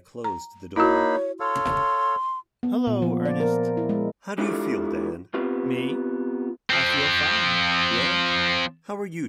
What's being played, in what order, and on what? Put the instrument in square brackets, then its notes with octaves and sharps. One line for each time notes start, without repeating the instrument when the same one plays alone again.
[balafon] A#5
[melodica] A#3 D#4 B5 [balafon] E4 F#4 [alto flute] C#5
[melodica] A4 C#5 F5 [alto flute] C6
[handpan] B3
A#2
F3
D5
A#4
E4
G#3
[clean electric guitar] G#3 D4 E4 F4 G4 A4
B3 C4 F4 G4
[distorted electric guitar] F3 C4